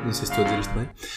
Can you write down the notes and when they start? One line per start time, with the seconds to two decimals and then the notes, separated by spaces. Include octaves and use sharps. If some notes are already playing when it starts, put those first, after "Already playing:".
Already playing: A#2 C#3
0.31 G2 F5
0.45 F2
0.51 G2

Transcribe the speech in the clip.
Não sei se estou a dizer isto bem.